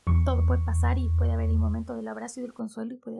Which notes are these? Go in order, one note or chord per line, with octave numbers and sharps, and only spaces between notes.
E2 C#6